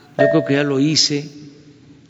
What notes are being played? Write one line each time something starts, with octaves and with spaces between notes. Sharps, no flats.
D5 E5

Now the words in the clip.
yo creo que ya lo hice,